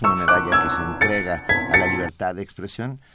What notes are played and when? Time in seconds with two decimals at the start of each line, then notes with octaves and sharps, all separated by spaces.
0.04 C#6 E6
0.28 D6 F#6
0.52 E6 G#6
1.01 A6 C#7
1.49 G#6 B6
1.74 A6 C#7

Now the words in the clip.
Una medalla que se entrega a la libertad de expresión.